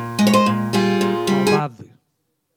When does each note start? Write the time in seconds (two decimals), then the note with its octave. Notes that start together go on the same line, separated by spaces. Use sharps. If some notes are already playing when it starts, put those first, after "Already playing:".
Already playing: A#2
0.19 G#3 D#5
0.27 C#5
0.33 C5 D#5
0.46 A#2
0.73 G3 F4 G#4
1.01 A#2
1.27 G3
1.47 G#4